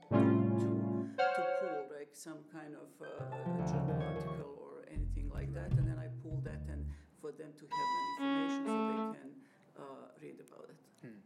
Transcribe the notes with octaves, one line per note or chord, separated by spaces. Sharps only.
A2 C3 G3 A3 C#4 F4
C5 C#5 F#5 F6
G6
C3
A5
F3
D2
C#3
D#2
C#5
D#2
C#6
F1 D4
C#2 E4
B2 E3
B2 E4
C3
D2
B5
C#4
A3